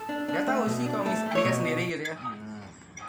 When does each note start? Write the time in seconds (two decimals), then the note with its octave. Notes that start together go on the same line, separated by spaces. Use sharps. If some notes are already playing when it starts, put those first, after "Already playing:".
Already playing: A4
0.09 D4
0.29 D4
0.47 A3
0.66 B2
0.86 D4
1.06 A3 A4
1.26 A3
1.35 C#5
1.45 B2
1.65 B2